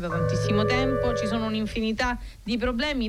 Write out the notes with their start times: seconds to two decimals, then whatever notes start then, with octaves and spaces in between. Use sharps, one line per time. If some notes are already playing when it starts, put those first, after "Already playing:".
0.10 A2 D#3 B4 C#5 D5
0.44 G#4